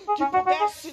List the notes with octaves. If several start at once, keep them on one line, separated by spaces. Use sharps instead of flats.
G#4
C#4
F#4
F#4
G#4